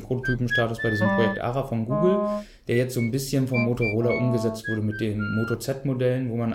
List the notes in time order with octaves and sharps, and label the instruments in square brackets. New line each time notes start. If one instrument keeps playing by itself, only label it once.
[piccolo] G6
G#6
A6
[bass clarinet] F#3
G3
G#3
[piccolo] B6
C#7
[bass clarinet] G#3 [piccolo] D7
[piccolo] D7
[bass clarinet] A3
[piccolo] C#7
G#6
G6
F6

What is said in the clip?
Prototypenstatus bei diesem Projekt ARA von Google. der jetzt so ein bisschen vom Motorola umgesetzt wurde mit den Moto Z-Modellen, wo man